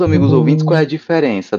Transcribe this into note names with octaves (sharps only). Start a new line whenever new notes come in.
G2
F3
A2
D#3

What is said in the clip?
amigos ouvintes qual é a diferença